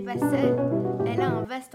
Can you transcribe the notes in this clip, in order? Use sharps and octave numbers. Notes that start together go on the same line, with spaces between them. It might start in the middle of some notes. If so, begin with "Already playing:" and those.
Already playing: G3
B2
D4
C#4
B2 B3
C#4
G3 E4
F#4
A2 G4
F#4
E3